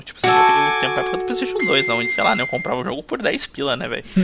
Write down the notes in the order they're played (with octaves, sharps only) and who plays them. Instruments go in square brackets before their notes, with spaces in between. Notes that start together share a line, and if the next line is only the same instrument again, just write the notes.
[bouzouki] F#4 A4 [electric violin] G#5 D6
[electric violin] C7